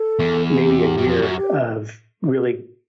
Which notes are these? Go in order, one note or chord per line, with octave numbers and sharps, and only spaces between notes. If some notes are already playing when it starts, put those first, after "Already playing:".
Already playing: A4
E2
G#4
G4
F#2
F2
F#2
F#4
G4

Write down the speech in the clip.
maybe a year of really